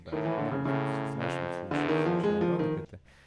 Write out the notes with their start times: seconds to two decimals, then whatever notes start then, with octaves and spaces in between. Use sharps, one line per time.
0.11 A2 D#3
0.25 E3
0.38 D3
0.52 C#3
0.65 A2 C#3
1.18 F2
1.71 E2 D3
1.89 D#3
2.06 F3
2.23 F2 G#3
2.41 F3
2.59 D#3